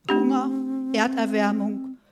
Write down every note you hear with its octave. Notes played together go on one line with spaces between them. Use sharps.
A3 C4 D4 G4